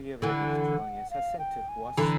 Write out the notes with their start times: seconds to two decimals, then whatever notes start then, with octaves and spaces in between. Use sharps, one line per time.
0.22 D3 E3 F#5
1.10 F5
1.39 G5
1.68 G#5
1.97 D3 E3 A#5